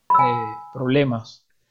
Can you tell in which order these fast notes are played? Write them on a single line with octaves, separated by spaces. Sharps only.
B5 E6 G#5